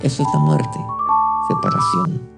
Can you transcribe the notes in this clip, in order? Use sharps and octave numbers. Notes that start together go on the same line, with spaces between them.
A5
G5 B5
C#6
D6
A5 C#6
D6
E6
B5 D6